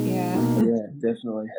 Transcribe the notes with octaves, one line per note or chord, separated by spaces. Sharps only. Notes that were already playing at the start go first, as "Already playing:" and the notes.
Already playing: B2 G#3 D#4
B2 A#3 D#4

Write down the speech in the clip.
Yeah. Yeah, definitely.